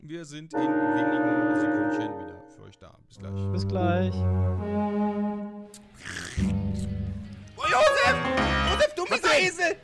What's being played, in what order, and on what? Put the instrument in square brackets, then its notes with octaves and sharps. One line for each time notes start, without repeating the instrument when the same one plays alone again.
[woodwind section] A#2 C#3 D4 D#4
[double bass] G2
F#2
G#3
[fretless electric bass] D2 G2 F#3 G#3
[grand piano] D#6
C#5
E2
C4
C#2
F#7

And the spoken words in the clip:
Wir sind in wenigen Sekündchen wieder für euch da. Bis gleich. Bis gleich. Oh, Josef! Josef, du mieser Esel!